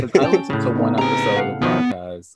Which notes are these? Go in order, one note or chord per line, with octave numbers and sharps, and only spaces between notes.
C#4 G5 A5
A2 C#3
B3 D#4 A4
C4 G4 G#4 B4 A#5
A4 F5 F#5
B2 D#3 F3 B3